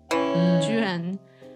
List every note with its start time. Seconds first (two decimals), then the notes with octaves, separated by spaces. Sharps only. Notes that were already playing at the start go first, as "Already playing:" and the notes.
0.11 E3 C#4 C#5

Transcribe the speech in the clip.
嗯，居然